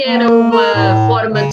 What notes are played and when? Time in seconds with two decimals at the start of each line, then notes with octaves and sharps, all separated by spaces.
0.07 A#3
0.52 A#4
0.75 A2
1.33 C#3